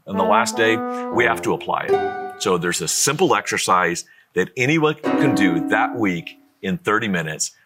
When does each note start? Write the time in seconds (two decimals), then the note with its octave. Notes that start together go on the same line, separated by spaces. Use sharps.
0.14 A3
0.53 B3
1.12 F2
1.88 G4 F#5
5.04 C4 C#4 D#4 F#4 B4 C#5